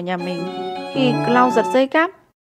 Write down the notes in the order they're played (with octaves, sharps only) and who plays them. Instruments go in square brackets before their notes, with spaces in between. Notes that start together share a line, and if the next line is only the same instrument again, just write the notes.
[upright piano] C#4 [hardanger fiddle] G#5
[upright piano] F#3
[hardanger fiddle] F#5
[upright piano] F#3
[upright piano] C#4 [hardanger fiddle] G#5
[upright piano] D3
[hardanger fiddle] G#5
[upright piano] E4
[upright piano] F#3 [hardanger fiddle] A5
[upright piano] F#3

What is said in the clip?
nhà mình khi lau giật dây cáp.